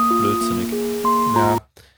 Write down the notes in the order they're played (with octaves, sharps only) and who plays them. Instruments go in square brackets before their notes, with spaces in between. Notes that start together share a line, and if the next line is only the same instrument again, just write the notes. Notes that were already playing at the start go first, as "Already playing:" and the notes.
Already playing: [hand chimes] A#3 D#6
F4
A#3
G#4
A#3 C6
F4 A#5